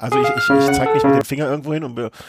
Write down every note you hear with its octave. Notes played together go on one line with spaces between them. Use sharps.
G#4
F5
F6
C#3
F#5
A4
C#3